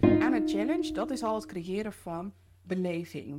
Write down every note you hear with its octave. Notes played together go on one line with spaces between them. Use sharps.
D#4 F4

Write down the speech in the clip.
aan een challenge, dat is al het creëren van beleving.